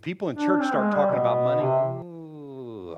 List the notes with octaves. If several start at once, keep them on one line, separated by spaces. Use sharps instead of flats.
D4
C4
G#3
G3
B2
C3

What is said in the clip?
people in church start talking about money, ooh,